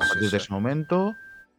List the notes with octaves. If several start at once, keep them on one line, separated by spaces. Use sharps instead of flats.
G6